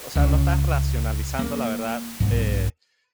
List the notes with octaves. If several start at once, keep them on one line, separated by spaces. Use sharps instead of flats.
C#2 C#3
A#3
B1 G#2